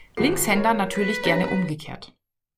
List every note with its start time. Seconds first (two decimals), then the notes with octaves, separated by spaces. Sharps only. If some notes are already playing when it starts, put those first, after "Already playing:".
0.17 G#1 F4 F#4 G#4 A4 C7
0.52 A#4 C#5
0.94 B4
1.24 D4 G4 C#5 A#5 A#6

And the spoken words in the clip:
Linkshänder natürlich gerne umgekehrt.